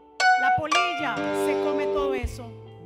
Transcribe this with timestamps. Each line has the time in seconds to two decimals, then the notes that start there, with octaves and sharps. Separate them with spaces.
0.20 F#5
0.72 F5 D6
1.17 G2